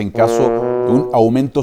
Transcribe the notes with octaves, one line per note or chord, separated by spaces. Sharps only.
A#2
B2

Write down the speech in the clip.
en caso de un aumento